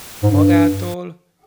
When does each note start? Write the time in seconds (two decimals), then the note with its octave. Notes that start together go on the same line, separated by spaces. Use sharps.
0.23 G#2
0.30 G2